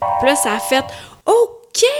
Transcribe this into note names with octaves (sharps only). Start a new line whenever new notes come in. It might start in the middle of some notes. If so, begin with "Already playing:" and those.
D5 F5 G5 A#5 B5 C#6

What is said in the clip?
Puis là, ça a fait OK,